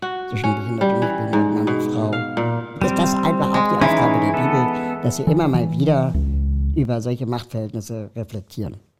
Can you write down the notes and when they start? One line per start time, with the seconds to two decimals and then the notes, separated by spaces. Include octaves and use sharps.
0.02 F#4
0.44 C#4
0.81 G3
1.02 E3
1.33 G#2
1.67 B2
2.13 F5
2.37 A#2
2.82 G3 C4
3.54 G#3
3.81 E3 C#4 D#4 E4
4.34 B3 A4
5.27 E3
5.54 E3
6.14 C#2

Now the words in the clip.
zwischen behindert und nicht behindert, Mann und Frau. Ist das einfach auch die Aufgabe der Bibel, dass wir immer mal wieder über solche Machtverhältnisse reflektieren?